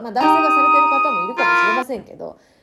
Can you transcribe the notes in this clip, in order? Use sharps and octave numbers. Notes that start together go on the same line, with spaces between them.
D#4 G4 G5 A#5 D#6
A#3 E4 F4 A#4